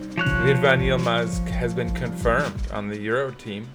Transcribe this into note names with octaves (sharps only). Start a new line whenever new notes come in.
F3 C#5 F#6